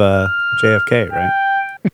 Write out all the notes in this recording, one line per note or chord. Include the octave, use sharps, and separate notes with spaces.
F6
G5